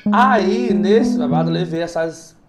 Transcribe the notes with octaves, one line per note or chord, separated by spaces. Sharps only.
G#3
F#4
G#3
B3
E3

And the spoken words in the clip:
Aí, nesse babado, levei essas.